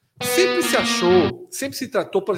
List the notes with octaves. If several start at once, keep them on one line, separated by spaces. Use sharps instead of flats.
B3
A#3
G2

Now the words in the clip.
Sempre se achou, sempre se tratou.